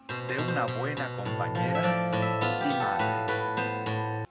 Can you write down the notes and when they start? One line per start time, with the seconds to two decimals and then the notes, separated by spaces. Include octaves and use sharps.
0.09 B2 C5
0.29 C5
0.38 B2
0.48 C5
0.68 B2
0.97 B2
1.25 A2
1.55 F3
1.75 E5
1.83 F3 D5
2.13 A2
2.22 E5
2.41 B3 F4
2.61 G4
2.70 B3
2.80 A4
2.99 A2 B4
3.28 A2 B4
3.57 B3 C5
3.86 A2